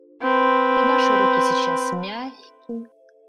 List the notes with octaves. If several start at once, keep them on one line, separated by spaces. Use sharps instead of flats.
C4 B4